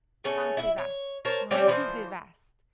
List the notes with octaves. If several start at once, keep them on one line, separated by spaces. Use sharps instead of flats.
C#3 A3 C#4
E4 E5
C#5
A#4 C5 C#5 A5
G3 C4 C#4 G4
E3 F3 C5